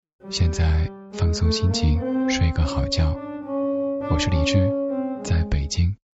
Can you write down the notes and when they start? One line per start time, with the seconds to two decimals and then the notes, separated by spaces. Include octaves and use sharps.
0.23 G3
1.11 G#3
1.40 A3
1.69 A#3
1.99 C4
2.57 C#4
3.15 D4
3.45 C#4
4.02 D4
4.32 C#4
4.90 C4
5.18 G#3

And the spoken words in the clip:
现在放松心情，睡个好觉。我是李志，在北京，